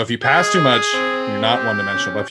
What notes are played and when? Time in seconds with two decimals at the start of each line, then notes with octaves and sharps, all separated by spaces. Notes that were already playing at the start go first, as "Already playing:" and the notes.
0.24 G#4
0.42 D#5
0.94 C4
1.54 G4
1.95 C#4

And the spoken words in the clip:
if you pass too much, you're not one dimensional. But if